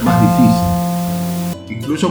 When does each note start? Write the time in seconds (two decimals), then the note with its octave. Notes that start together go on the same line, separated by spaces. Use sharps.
0.06 F3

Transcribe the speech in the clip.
más difícil. Incluso